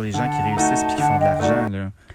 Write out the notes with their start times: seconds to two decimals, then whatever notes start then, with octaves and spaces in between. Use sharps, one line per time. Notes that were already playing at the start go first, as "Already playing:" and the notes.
0.14 D3 F#5 A5
0.49 A#5
0.56 A3 D#4 F#4 F#5 A5
0.98 D3 F#5 A5
1.19 D#5 G5
1.40 A3 D#4 F#4 D5 F#5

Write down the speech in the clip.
les gens qui réussissent puis qui font de l'argent, là.